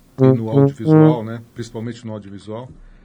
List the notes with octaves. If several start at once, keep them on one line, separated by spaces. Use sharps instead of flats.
C3
C#3
D#3